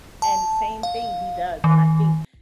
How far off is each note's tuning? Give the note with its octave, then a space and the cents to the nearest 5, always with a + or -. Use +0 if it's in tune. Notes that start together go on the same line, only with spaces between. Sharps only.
A5 -5
F5 +20
D#3 +35